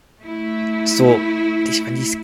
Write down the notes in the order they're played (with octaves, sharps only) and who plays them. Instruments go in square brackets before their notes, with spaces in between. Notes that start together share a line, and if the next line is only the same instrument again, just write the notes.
[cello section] A3 E4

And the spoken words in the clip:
so ich meine, die ist